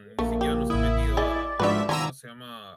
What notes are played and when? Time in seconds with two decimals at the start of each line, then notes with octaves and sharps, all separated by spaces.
0.19 A#1 A3 A#3
0.41 G4
0.70 A1 E4 E5 D#6
1.17 G#4 D5 D#5 A6
1.60 G#2 F3 D4 F#4 B4 E5
1.89 D#3 F3 B3 F4 G#5 A#5 E6